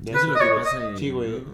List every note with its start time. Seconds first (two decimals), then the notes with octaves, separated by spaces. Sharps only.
0.15 B4
0.35 D#5
0.40 C#5
0.65 D#5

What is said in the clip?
Eso es lo H.G. que Wells. pasa en- Sí, güey.